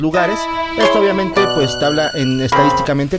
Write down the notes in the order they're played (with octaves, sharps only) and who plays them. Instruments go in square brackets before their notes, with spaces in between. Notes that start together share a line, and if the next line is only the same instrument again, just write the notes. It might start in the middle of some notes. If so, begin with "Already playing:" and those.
[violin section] E4 [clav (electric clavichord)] D#5 A5
[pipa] G#4 C#5 C6
[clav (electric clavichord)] B2 [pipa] D5 [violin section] F#6
[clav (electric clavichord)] C#3 C4 [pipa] A#3 [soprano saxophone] B5